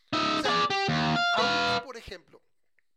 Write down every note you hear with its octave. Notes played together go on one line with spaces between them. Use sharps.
D#4 E5
G#4 D5
G4
D#2
F5
B4 F5